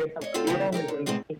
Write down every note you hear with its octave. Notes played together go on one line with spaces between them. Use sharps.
C#5 D#5
D2 C4 F4 F#4 A4
C#3 E3 F#3 B3 E4 G4
E4 G4 A#4 C#5
D3
D2 A2 C3 G#3 B3 C4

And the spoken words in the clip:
esa acción y sentir